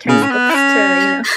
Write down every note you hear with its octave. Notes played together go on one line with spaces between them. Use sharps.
C#3
C#4
B3
E4
C#4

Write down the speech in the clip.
textbooks mm. to you know.